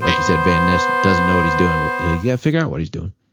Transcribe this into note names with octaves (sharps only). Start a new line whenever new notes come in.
B3 C5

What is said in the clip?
Like Hey. you said, Van Ness doesn't know what he's doing. Well, you got to figure out what he's doing.